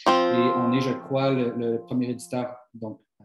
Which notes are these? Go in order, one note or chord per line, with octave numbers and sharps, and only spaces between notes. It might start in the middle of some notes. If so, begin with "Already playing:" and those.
F3 C4 F4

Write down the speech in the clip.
Et on est, je crois, le, premier éditeur donc,